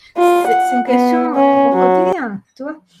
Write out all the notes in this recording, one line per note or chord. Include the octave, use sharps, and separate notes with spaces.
F4
F#5
B3
C#4
F#3